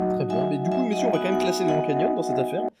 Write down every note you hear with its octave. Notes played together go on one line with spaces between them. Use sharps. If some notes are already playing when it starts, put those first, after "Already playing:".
Already playing: F#3 A3 D#4 F#4 D#5 F#5
E5 G#5
E5 G#5
D#5 F#5
B3 D#4 F#4 E5 G#5
F#5
E5 G#5
D#5 F#5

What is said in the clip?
Très bien, mais du coup, messieurs, on va quand même classer le Grand Canyon dans cette affaire.